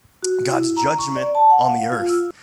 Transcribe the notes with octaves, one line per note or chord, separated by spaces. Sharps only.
F#4
E4
A#5
C#6
D5
A5
F#5
F5
F4
E6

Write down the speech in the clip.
God's judgment on the earth